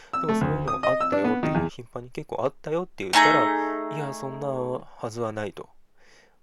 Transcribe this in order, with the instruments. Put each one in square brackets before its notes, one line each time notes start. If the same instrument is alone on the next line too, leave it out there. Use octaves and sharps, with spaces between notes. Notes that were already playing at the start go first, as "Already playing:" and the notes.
[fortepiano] E6
A3
D2
D#6
D#5
E6
D4
B3
D#3
E2
[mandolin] A3 D#4 G#4 A#5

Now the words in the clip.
でもそういうのあったよっていう、頻繁に結構あったよって言ったら、いや、そんなはずはないと。